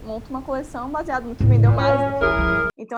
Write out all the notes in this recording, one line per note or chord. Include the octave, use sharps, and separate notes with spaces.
A2 C#3
A#2 F4
C#4
E3 E4 G#4 A#4
G2 F3